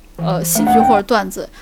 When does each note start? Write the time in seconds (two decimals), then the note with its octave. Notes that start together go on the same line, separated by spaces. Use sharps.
0.19 E3
0.55 A3 D4
0.67 F#5
0.80 G5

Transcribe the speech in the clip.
呃喜剧或者段子，